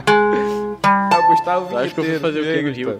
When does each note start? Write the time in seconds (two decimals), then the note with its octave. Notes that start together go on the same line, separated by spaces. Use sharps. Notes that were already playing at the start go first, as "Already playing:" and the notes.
0.07 G#3
0.84 G3
1.11 A5